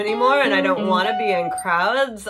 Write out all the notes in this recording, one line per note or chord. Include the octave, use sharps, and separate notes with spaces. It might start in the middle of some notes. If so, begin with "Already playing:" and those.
G#4
C#4
G#3
F#5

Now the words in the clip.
anymore, and I don't want to be in crowds.